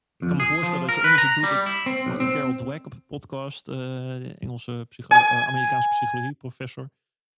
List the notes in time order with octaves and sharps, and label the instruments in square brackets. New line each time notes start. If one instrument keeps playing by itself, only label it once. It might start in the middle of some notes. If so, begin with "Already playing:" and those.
[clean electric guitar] F2
G#4
F3
A#4
B4
A#5
G3
E4
C4
B1
C4
[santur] G#5